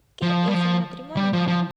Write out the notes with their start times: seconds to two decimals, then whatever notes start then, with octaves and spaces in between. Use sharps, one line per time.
0.22 F3
0.48 G3
0.54 F3
1.17 G3
1.33 F3
1.48 F3